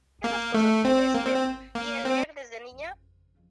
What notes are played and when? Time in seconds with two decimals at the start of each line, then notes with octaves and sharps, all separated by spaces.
0.24 A#3
0.54 A3
0.85 C4
1.15 A#3
1.25 C4
1.36 C4
1.75 A#3
2.05 C4